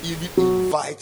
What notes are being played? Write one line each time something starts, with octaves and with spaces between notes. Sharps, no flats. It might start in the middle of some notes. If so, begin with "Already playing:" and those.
F#3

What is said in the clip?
even invite